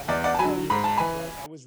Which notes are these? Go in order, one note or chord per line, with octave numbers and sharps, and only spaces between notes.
E2 D5
D5 F#5
A5
F#3 G#5 B5
D3
G#2 B5
A5
E3 G#5 B5